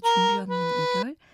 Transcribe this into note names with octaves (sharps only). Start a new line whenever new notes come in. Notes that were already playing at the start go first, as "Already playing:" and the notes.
A#4
B4